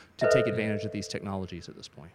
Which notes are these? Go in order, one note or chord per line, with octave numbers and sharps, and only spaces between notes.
A4 B4 C5 D#5 E5